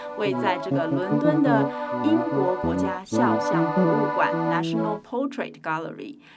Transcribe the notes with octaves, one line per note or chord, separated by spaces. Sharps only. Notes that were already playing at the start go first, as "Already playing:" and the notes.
Already playing: B3 D4
C#3
B2 C#4 E4
C#3 B3 D4
C#3
E4
B3 D4
D3
E3 B3 D4
D3
D3 C#4
C#3 B3 D4
B2
A2
B2
C#3
E2
F#2
A2 B3 D4
B2
A2
E3
F#3
E3
D3
E3
C#4 E4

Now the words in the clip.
位在这个伦敦的 英国国家肖像博物馆 （National Portrait Gallery）。